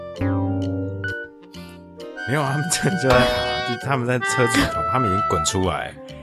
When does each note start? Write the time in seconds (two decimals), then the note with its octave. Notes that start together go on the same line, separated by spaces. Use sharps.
0.21 G2 C#4
1.04 F#6
2.17 F#5 F#6 G6
3.10 B2 F#4
4.21 G4
4.68 E5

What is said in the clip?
没有啊，他们真的就在爬，他们在车子里头，他们已经滚出来。